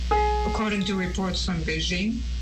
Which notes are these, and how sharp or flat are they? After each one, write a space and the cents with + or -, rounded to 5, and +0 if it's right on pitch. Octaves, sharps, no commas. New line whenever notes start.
G#4 +20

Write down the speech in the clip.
According to reports from Beijing,